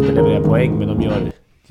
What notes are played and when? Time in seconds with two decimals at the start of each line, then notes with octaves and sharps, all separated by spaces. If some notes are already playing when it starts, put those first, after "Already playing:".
Already playing: D#2 C#3 G#3 G#4
0.17 G#1 A#4
0.44 G#1
0.70 G#1
0.98 A#1